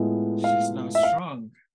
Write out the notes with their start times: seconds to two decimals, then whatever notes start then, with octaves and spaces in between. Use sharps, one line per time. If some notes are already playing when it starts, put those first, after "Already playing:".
Already playing: A2 G#3 B3 F4
0.44 F5
0.95 E5
1.03 F5